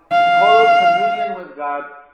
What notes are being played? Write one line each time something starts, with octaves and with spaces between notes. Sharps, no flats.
F5